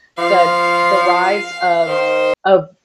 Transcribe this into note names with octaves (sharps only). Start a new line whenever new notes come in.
F3 F5
D#3 C5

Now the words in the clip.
the the rise of of